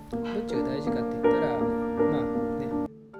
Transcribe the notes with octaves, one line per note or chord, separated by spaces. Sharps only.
A#3
D4 A#4
A#3
D4 A#4
A#3
D4 A#4
A#3
D4